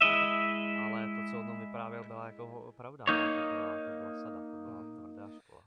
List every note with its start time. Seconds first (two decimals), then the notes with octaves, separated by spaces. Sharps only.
0.01 G#3 E4 D#5 E5
3.07 A#3 D#4 C#5